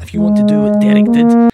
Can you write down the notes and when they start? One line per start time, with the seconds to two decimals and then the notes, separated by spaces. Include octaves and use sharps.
0.16 G#3
1.06 A#3